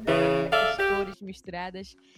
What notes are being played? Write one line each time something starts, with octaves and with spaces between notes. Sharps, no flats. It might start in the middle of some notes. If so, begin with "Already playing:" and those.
C#3 E3
A4 D5 E5 F5
G4